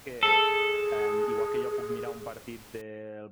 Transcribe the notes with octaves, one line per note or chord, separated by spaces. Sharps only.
G#4 A4